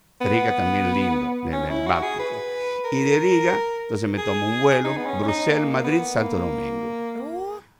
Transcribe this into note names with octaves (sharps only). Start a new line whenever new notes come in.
B3
C#4
E4
F#4
G#4
B4
A#4
G#4
D#4
B3
C#4
C#4
D#4
A#3
B3
A#3